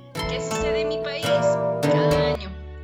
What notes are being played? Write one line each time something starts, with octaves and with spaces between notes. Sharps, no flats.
E3 A4 C6
A3 A5
A#2 E3 G3 A#3
D3 D#3 B3
F#3 E5 G5